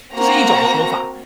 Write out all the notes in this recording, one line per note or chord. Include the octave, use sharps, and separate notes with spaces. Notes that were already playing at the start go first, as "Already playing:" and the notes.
A#3 C4 F#4 A#5 A#6